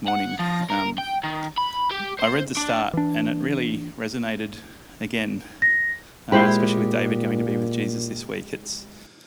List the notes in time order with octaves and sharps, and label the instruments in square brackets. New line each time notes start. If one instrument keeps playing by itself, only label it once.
[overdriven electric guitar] F#5
F3
A#4
G5
D#3
B5
G4
C5
D4
[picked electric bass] E3 D4
[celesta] A#6
[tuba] A#2 [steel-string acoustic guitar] G#3 G4 [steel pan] E4 C5 B5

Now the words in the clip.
morning, um, I read the start and it really resonated again, uh, especially with David going to be with Jesus this week. It's